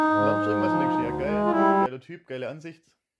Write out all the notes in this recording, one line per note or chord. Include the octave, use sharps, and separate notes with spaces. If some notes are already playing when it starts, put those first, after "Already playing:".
Already playing: D#4
G#2
G#2
F3
D2
G#3
F4
G3 E4